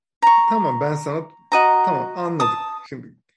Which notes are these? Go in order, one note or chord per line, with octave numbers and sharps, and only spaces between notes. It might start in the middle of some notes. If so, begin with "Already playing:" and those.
A#5 C#6
F#4 D#5 A#5
A5 D#6